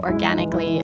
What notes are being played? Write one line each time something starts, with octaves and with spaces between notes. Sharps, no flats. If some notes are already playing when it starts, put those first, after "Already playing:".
Already playing: F#2
G#3 E4
D#4
E3
E4
E3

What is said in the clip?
organically